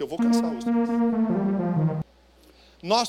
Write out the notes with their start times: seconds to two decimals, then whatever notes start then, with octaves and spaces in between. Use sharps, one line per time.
0.19 A#3
0.66 A#3
0.89 A#3
1.12 A3
1.30 F3
1.35 G3
1.59 F3
1.76 D#3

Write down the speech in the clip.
eu vou cansar vocês. Nós